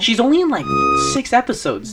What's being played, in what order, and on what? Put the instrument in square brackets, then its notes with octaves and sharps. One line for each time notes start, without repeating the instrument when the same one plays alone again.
[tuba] C#2 [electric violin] D#6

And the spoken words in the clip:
She's only in like six episodes.